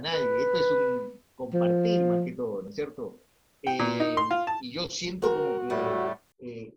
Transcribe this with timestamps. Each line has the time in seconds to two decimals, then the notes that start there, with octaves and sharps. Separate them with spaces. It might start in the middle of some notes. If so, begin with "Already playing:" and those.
0.13 B4
1.54 F3
3.67 G5
3.79 A#2
4.00 D#4
4.17 C6
4.31 F4
4.47 A5
5.22 C4 F#4 A#4
5.70 E2 A2 G3 A3 F#5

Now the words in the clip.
nadie. Esto es un compartir más que todo, ¿no es cierto? Eh, y yo siento como que eh,